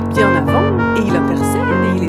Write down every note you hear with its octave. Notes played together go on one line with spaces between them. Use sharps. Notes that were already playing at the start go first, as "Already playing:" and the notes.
Already playing: F#1
C#3 C5
F#1 D5
F#1 A#4
C#3 G4
F#1 G#4
B4
F#3 C5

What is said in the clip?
bien avant et il intercède et il est